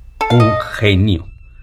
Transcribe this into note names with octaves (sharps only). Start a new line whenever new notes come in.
A4
F5
D#5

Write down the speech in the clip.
un genio,